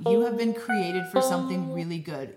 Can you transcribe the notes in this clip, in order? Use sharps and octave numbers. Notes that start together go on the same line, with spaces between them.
A#3
F#5
C4